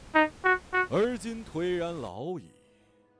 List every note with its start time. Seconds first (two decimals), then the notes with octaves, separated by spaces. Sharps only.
0.15 D#4
0.44 F#4
0.73 F#4